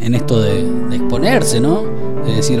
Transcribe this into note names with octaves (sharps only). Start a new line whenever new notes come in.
D3
A3
B2
F#3
B2
G3
D3
A3
A3
E4
C3
G3
D3
A3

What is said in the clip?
en esto de, de exponerse, no? De decir,